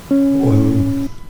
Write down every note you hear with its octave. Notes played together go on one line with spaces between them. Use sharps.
C#4